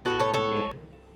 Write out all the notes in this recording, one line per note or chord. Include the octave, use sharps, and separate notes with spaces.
A2 G#3 B3 F#4 A4
A4 C#5
A4 C#5